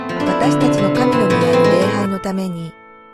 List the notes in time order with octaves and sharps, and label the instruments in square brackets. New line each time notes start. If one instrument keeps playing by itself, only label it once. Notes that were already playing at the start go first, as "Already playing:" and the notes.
Already playing: [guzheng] A3 C4
F3
D4
F3 E4
D3
C3 D4
C3
C3 B3
E3 C4
A2 B3
B3
A2
C4
G#3
A2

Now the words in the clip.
私たちの神の宮の礼拝のために